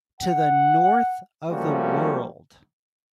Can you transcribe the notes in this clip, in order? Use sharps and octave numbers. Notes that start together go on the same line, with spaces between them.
F#5
F3 G3 A3 A#3 C#4 F#4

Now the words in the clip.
to the north of the world,